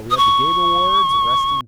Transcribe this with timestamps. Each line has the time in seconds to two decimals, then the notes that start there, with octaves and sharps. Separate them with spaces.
0.10 D#6
0.17 C#6